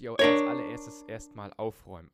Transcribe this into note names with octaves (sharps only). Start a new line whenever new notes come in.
D4 A#4 C#5